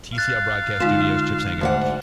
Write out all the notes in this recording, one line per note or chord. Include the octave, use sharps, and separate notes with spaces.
F5 F#6 A6
D3 G#3 D#4 F4 E7
D2 G#2 F#5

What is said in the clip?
TCL Broadcast Studios, Chip's hanging out.